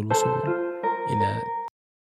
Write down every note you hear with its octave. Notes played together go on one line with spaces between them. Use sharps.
A4 C5
F4
A#4
A#4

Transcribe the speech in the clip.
الوصول إلى